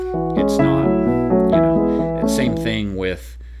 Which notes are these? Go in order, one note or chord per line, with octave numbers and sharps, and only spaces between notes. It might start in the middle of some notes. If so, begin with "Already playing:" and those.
Already playing: F#4 F#5
E3
G#3 C#4
C#3 E4 E5
F#3 A3
B2
F#3 A3 C#4
E3 E4 E5
G#3 B3
E3
A3 C#4
E3